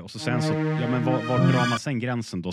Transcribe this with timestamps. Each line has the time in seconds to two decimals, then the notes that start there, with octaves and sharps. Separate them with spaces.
0.17 D#3
1.05 D#5
1.37 C3 F3 D6 F#6 G#6